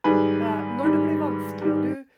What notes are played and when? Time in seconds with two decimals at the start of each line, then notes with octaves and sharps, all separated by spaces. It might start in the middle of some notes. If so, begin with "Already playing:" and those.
0.04 G#2 D#3 G3 G#4 B4
0.84 G#2 D#3 G3
1.62 G#2 D#3 G3